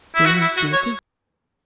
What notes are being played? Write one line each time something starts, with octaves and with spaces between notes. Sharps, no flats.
E4
F#4
E4
F#4
C#5